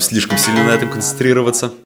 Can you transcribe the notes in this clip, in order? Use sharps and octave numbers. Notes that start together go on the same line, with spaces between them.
C#3
C3
C#3
C#3